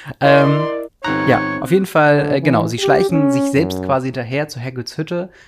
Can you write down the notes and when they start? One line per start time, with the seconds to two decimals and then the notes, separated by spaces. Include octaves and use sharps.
0.24 E4 A#4 D5 D#5 C6
1.04 G1 C4 D#4 C#5 A#5 F#6
2.08 D3
2.41 E3
2.80 G4
3.11 C#4
3.56 F#2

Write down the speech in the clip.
Ähm, ja, auf jeden Fall, äh, genau. Sie schleichen sich selbst quasi hinterher zu Hagrids Hütte,